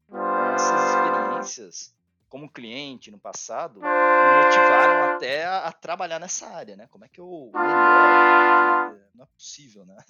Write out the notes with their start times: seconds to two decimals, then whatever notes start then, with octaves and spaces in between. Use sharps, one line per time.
0.12 G3 B3 D4 F4 C5
3.84 D4 F4 C5
7.55 B3 D4 F4